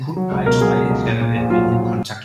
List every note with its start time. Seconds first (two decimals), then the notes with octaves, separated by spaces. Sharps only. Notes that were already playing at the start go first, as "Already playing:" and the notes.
0.17 F#3
0.32 C#2
0.46 B2 A#4
0.61 F#3 G#4
0.76 C#2
0.91 C#2
1.07 A#2
1.21 A#2
1.36 A#1
1.50 F#3 F4
1.66 A#1